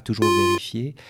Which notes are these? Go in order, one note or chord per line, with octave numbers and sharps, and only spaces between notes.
F4